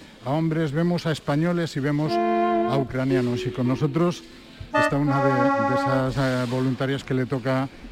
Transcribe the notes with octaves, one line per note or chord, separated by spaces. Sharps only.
A3 F4
F#4
E4 G#4
D4 D#5 A5
C#4